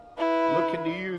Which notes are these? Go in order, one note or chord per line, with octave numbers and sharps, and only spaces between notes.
E4 B4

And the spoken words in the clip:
looking to you,